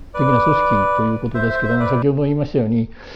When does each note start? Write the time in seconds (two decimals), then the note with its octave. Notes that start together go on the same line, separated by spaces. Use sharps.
0.14 B4 D5
1.34 C5 E5
1.50 C5 E5
1.65 C5 E5
1.80 B4 D5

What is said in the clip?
的な組織ということですけども先ほど言いましたように